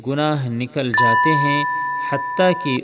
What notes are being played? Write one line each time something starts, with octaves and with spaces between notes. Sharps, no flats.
B5 A6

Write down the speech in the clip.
گناہ نکل جاتے ہیں۔ حتیٰ کہ